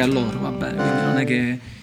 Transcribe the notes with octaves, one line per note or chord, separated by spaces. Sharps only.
G3
D3 C4 F4 F#5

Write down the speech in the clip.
anche a loro, va bene, quindi non è che,